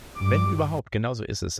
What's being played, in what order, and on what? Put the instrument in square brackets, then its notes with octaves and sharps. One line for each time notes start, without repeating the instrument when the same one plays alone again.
[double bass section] G2 [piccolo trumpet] D6